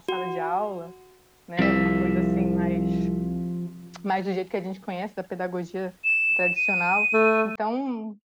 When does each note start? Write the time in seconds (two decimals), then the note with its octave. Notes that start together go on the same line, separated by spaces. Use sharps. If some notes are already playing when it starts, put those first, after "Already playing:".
0.08 F#4
1.59 C2 F3 E5
6.04 E7
6.56 D#7
7.14 A3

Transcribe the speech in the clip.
sala de aula, né? Uma coisa assim mais mais do jeito que a gente conhece da pedagogia tradicional. Então,